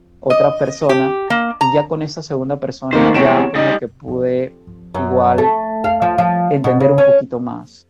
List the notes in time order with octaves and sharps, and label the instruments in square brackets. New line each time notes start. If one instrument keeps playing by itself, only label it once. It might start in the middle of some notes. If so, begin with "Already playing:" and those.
[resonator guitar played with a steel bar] D#5
G4
A#3
A#5
[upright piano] D#3 A#3 [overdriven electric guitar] A3 C5
[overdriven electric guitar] E2 C3 [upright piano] C#5 D7 E7
[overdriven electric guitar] G3 D#5 [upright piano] D#4
[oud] F#2
A3
F5
F3
F3
B2
C#3
C#4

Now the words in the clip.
otra persona y ya con esa segunda persona ya como que pude igual entender un poquito más.